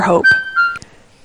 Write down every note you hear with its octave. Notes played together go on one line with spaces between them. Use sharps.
G6
F6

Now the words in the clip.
hope.